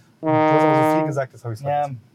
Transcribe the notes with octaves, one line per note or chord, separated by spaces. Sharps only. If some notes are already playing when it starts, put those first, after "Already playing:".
D#3